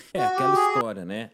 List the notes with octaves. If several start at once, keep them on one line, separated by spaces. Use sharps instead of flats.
F#4
G4
G#4